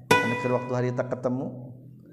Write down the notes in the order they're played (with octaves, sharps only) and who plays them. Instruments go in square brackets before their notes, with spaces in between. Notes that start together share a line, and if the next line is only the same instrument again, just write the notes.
[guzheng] B4